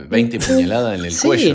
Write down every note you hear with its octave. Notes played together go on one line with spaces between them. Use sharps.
A#3
C4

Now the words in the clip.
20 puñaladas en el Sí, cuello.